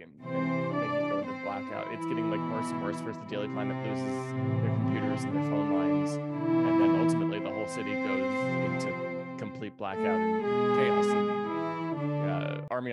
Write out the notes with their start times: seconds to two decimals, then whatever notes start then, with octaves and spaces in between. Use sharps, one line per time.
0.22 C3 E3 C4 C5
0.73 D4 D5
1.25 C4 C5
1.76 E3 E4
2.27 B2
3.29 C3 C4
4.31 A2 E3
4.82 C3 C4
5.33 D3 D4
6.35 B2 E3 E4
7.36 C4 C5
8.39 C3 F3
9.92 A3 A4
10.43 B2 G#3 G#4
11.45 E3 E4
11.96 D3 D4